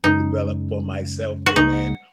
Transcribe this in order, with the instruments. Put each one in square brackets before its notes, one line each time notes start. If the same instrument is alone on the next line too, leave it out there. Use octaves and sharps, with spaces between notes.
[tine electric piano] F#2 C#3 G#3 C#4 [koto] D#4
[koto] F#4
[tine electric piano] C#2 C#3 A#3 [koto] D#4